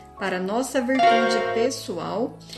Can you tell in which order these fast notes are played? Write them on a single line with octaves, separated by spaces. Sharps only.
D5 F5 F#4 A#4 C5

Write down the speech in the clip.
para nossa virtude pessoal